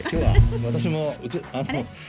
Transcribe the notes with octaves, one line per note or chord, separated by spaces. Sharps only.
E2
A2
A#2